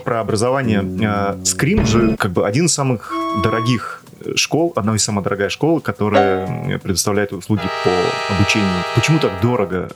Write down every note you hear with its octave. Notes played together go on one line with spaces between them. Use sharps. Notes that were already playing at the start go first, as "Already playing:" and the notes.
F#2
D1 C2 A3 D#7
E4 C#6
C#4 C#5 D#5 E5 F#5
G4 G#4 A#4 D#5 E5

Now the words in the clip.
про образование. Скрим же как бы один из самых дорогих школ, одна из самых дорогая школа, которая предоставляет услуги по обучению. Почему так дорого?